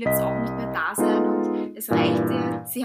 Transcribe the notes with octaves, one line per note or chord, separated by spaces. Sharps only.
C2 D#5 B6
G#3 B3 D#4 F4 A4 D#5
G2 A#2 E3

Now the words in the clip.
jetzt auch nicht mehr da sein und es reicht ihr. Sie